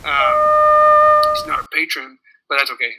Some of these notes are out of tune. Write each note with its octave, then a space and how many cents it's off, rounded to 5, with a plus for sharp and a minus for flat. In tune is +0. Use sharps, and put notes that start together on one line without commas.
D#5 -45